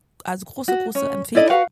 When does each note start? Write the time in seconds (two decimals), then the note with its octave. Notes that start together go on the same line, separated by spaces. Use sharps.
0.68 F#4
0.95 C#4
1.35 E4 A4 D5 D#5
1.50 F#4 B4 F5 F#5